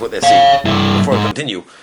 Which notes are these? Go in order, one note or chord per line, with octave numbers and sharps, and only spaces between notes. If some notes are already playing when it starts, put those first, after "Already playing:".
C#5 F5
G2 E4
G#2 G#3